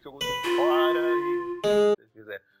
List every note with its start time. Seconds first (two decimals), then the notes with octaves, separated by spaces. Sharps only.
0.21 B4
0.44 F4
1.64 G#3